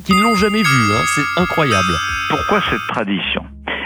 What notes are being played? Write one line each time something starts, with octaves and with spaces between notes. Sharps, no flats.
D#6 C7
D6 F6 G#6 C#7
D#6 E6 G6 D#7